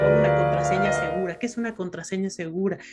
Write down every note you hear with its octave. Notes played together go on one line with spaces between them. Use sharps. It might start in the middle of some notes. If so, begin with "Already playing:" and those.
Already playing: D2 D3 F3 F#4 G#4 A#4 B4 D5
F5
F5
F5
D#5
F5